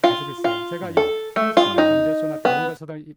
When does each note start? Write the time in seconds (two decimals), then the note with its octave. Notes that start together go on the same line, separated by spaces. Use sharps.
0.04 F4
0.44 F4
0.97 A4
1.36 A3
1.57 F4
1.78 D#4
2.45 B3